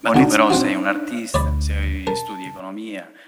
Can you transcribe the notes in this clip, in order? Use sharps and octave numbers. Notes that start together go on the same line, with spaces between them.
D2 D4 D#4 F#4
C4 F4 F#4
D2 C#5 D5 B5
A#4 A5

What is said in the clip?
Ma tu però sei un artista, sei, studi economia,